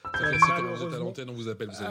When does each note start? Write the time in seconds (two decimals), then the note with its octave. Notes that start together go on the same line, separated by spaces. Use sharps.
0.05 E6
0.14 G6
0.23 G#6
0.33 D7
0.42 C#6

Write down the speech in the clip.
C'est classique quand vous êtes à l'antenne, on vous appelle.